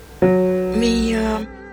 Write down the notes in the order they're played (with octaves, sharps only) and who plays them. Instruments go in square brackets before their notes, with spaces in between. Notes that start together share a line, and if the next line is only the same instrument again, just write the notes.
[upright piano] F#3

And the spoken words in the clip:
Mi... Uh,